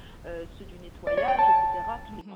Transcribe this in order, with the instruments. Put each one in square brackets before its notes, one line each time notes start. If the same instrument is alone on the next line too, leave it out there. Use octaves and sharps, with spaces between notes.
[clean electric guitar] D5
C#5
G5
A5